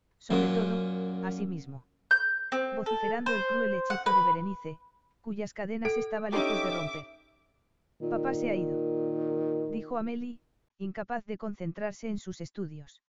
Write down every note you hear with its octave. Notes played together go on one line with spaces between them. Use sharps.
F#2 A#2
G6
C4
A4
C5
F#5
B4
A4 D7
C#4 D#4 G4 E5 D6
A#2 D#3